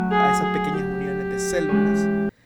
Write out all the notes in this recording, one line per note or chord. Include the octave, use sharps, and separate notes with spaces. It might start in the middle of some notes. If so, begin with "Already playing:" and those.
Already playing: F#3 A3 C#4 F#4
G#4
G#4
G4
E3 G#3 C#4